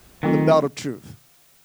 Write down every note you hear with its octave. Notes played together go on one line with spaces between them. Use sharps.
D#3 F#3 A3 C4 F4 A4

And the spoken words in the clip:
the belt of truth.